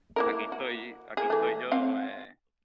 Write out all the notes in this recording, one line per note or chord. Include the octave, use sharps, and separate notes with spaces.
A#3 E4 A#4
F#4
A#3 G#4
E3 A3
C4 F5 F#5